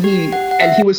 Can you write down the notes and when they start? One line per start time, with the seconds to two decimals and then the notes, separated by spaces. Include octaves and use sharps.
0.04 G4
0.32 F#5
0.51 F#5
0.61 E5